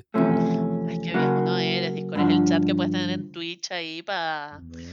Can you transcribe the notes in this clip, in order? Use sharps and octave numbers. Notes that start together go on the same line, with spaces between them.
E2 C3 F3 A3 C#4
C#3 F#3 A#3
G2 D3 F3